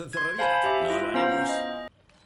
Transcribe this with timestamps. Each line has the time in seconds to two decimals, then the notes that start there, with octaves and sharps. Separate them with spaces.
0.13 C6 G#6
0.38 C5 F5 G#5 A5 B5
0.64 G4 E5
0.90 E4 F4
1.14 B3 C#4 C5 F5 A#5
1.49 D#5